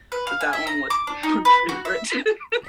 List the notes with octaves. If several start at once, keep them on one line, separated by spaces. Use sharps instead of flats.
B4
F5
G#5
E5
A#5
D6
D4
D#4
B4
F#4
E5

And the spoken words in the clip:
but that one was my favorite.